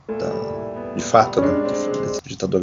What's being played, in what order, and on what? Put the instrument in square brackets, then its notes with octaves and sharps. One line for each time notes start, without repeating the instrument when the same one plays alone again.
[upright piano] A#2 [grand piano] A3
[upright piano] G3
E4
B3
A#2
G3
[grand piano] C#4
[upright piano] G#3 [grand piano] D4
[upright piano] C4
G#3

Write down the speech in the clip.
da de fato, né, de, ditador